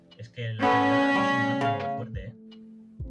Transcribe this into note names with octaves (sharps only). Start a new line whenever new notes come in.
B3 C#4 A4 B4
G3
C#3 F5